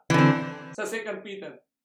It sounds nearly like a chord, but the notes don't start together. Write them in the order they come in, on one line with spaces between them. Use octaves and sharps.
E3 D3 C4